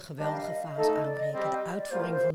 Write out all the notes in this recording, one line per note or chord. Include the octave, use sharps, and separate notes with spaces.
G3 A#3 D4 D#5
F5
D#5
F5
A3 D#4 A4 D#5
D#5
D5
D#5
G3 C4 G4 D#5
D#5
D5
A2 G3 A#3 F4 C5
A#4
C5